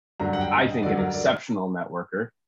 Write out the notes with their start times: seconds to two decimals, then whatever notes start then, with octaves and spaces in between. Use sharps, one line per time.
0.20 G2 D3 F#3 A#5
0.33 F#5
0.41 G5
0.61 D#5
0.82 G2 D3 F#3 D5
0.98 A#4
1.14 D5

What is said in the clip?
I think, an exceptional networker